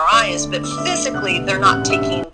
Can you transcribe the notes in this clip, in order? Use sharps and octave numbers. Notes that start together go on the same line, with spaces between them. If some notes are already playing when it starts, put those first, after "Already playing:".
D2 D5 D6
D3
D2
B3 E6
D6
D3 E5 E6
D2
C2 F#5 F#6
B2
C2
A1 F#5 F#6
G2
E5 E6